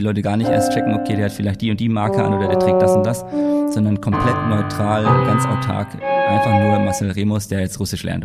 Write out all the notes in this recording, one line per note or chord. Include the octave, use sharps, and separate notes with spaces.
C4 D4 C5 F5 F#5
G3
F#3
D4
G1 D3 C6
C3 B4 G#5 D#6
C#5 G#5